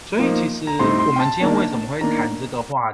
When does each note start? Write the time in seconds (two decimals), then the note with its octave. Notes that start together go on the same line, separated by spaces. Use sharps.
0.19 F3 A#3 D#4
0.67 A#5
0.79 A2 G3 C4 D#4 C6
0.99 C6
1.16 G5
1.20 A5
1.41 D#3 A#3 D4
2.01 D#3 A#3 D4 A#5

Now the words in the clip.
所以其实我们今天为什么会谈这个话？